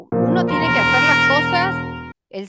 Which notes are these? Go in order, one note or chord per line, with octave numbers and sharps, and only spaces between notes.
A#2 F3 A#3
E1 A#4 C6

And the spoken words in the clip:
uno tiene que hacer las cosas el